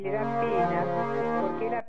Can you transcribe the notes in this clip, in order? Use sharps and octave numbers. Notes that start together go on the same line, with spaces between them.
C#3
A#3
D#2
F3
C#3
A#3
D#2
F3
C#3